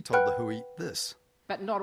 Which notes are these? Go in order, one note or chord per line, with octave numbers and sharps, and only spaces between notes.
B4 F#5 G5 B5 F6 F#6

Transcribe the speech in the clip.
told the Hui this. But not